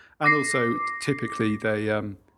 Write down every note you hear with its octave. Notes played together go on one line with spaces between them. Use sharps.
D6 A#6 C7